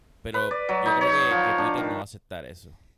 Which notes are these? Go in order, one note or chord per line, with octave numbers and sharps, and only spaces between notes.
B4
D5
F#3
D#4
C#5
F3
D4
D#3